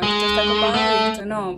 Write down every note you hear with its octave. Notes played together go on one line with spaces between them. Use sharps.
G#3
A3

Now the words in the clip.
esto está copado y esto no.